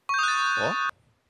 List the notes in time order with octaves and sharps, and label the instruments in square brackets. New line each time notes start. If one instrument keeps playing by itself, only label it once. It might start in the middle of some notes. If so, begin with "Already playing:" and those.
[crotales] C#6
G6
D#6
F#6
A6